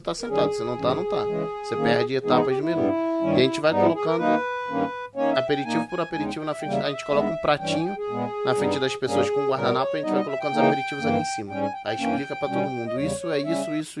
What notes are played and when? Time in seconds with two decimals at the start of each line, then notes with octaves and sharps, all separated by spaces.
0.21 A#4
0.28 G2 D#3 G3 C#4 G#4
0.77 G#2 E3 G#3 C#4
1.26 C#3 E3 G#3
1.74 D#3 A#3 C#4
2.23 G#2 E3 G#3 B3 D#4 G#4
2.36 G#4
2.48 G4
2.60 E4
2.72 G2 G3 B3
3.21 G2 D#3 G3 C#4
3.69 G#2 G3 B3 D#4
3.82 E4
3.94 G#4
4.06 A#4
4.18 D#3 A#3 D#4 B4
4.67 G2 D#3 A#3 C#4
5.15 D#3 A#3 C#4 C#5
5.32 E5
5.48 G5
5.64 A#2 A#3 D#4 G#5
5.88 G#5
6.13 E2 C#3 G#3 D#4 G#5
6.25 G5
6.38 G5
6.50 E5
6.62 E2 C#3 G3 A#3 G5
6.72 E5
6.82 D#5
6.93 E5
7.10 G2 D#3 G#3 B3
7.59 G2 E3 G3 C#4 G5
7.71 G5
7.79 G#5
7.84 G5
7.96 G#4
8.08 A#2 G#3 B3
8.57 G2 G3 B3 D#4
9.06 G2 G3 A#3 C#4 G#4
9.54 A#2 G3 B3 A#4
9.79 C#5
10.03 B2 G3 B3 D#4 D#5
10.16 D#5
10.28 E5
10.40 G5
10.52 C#3 E3 A#3 D#4
11.01 G2 E3 A#3
11.49 G#2 G3 C#4 G5
11.62 G#5
11.73 G5
11.86 G5
11.98 G2 E3 A#3 C#4
12.46 B2 G3 C#4
12.86 D#5
12.96 E2 C#3 G3 C#5
13.20 C#5
13.44 C#3 G3 C#4 E5